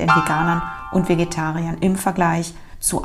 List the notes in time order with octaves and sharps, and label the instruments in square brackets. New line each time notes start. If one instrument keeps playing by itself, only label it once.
[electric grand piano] G5 A5 C6 D6 E6 F6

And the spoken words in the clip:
in Veganern und Vegetariern im Vergleich zu